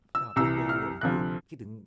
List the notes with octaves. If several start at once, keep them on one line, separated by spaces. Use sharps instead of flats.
E6
C2 C3 E3 E6
F6
D2 C3 F3 F#6